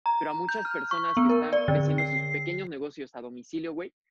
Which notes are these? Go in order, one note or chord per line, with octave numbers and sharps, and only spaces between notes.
A#5
G6
F6
C#6
B3
A#4
D5
D3
C7